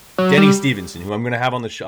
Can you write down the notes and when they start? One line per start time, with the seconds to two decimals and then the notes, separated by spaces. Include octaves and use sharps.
0.18 F#3
0.38 G3